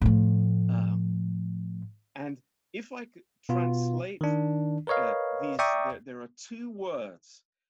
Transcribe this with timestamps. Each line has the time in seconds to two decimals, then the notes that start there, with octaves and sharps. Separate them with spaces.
0.02 A2 F3
3.49 B2 B3 F4
4.21 D#3 D4
4.87 A#4 B4 C#5 D#5 F5
5.59 D5 E5 G5 A#5 C#6 D#6